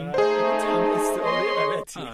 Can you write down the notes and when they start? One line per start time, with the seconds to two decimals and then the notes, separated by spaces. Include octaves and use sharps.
0.14 A3 D#4 G#4 C5
1.22 C#5 D#5 C6